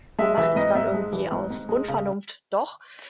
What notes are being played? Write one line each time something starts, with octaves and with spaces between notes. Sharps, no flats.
G#3 E5
E3 E5
G#2 D#5
G#2 E5
G#3
E3
G#2
G#2
G#3
C#3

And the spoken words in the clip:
man macht es dann irgendwie aus Unvernunft doch.